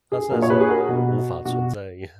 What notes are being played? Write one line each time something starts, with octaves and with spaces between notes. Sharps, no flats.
G#4
A#2 F#4 A#4
C#5
G#4 B4
G#4
F#4 A#4
B2 F#4
B2 F#4